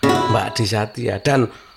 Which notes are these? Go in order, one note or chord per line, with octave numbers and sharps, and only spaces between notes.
C#3
F#4
E4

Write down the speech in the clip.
Mbak Desatya dan